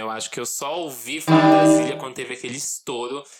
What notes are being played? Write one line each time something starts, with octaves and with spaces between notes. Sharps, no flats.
D#3 G3 D4